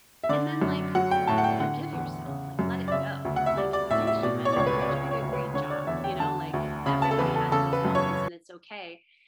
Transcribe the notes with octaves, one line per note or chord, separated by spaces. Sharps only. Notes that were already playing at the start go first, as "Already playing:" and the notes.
E5
D3 D5
F#2
F#3 F#5
G5
A2 A5
F#5
G5
D3 F#5
E2
C#3
F#2
D5
C#3 E5
D2
F#5
E5
G3 D5
D5
A2 E5
E5
B2 D5
C#5
D5
C#2 C#5
B4
D5
C#3 C#5
C#5
D2
B4
D3 C#5
D5
E2 E5
G5
D3 A5
D2
C#3 B5
A5
A4
E2 B4
A4
C#3 A4
B4
F#2
C#5